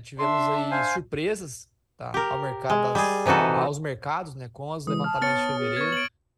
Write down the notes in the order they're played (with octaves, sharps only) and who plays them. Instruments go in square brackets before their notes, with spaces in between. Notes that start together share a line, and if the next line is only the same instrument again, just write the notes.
[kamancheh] D4 E5 [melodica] C6
[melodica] C5 F5 G#5
[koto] G4 A#4
G#3
G3 G#4
C3 E3 D#4 F#4 A4
[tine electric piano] E3 G#3 [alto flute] E4 [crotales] D#6
[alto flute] A5 [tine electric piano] F6
[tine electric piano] B3 C#5 [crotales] F6 A6 C#7
[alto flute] G#4
[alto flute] B4 [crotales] C#6 G#6
[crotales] D7 F#7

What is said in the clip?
Tivemos aí surpresas, tá? Ao mercado aos mercados, né? Com os levantamentos de fevereiro.